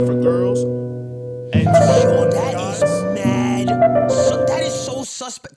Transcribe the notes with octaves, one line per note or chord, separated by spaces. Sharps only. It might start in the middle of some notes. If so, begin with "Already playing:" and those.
Already playing: B2 B4
B4
A2 E3
F5
E5
D5
C5
B4
D5
B2
F5
E5
D5
C5
D5
C5